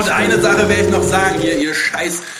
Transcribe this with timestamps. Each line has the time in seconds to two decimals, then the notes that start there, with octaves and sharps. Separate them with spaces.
0.18 F#3 F4
0.33 D3 G4
0.44 G#4
0.53 F#2
0.70 F#2 G#4
0.87 F#3
1.04 D3
1.09 G#4
1.21 G3 G4
1.32 B4
1.37 D3 C5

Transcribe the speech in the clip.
Und eine Sache werde ich noch sagen, hier, ihr scheiß